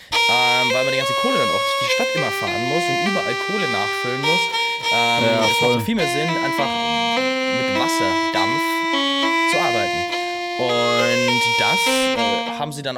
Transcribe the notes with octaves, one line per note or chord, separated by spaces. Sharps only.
A#4
C5
C#5
C5
G4
F4
G4
A#4
A#4
A#4
A#4
F4
E4
A#3
C4
E4
E4
C#4
E4
F4
F4
G#4
C5
A#4
C4
A#3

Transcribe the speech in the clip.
ähm, weil man die ganze Kohle dann auch durch die Stadt immer fahren muss und überall Kohle nachfüllen muss. Ähm, ja, es macht doch viel mehr Sinn, einfach mit Wasserdampf zu arbeiten. Und das äh, haben sie dann